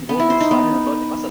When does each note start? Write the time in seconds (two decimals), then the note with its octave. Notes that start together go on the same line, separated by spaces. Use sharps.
0.09 B3
0.20 E4
0.30 C5
0.40 D#4
0.51 B3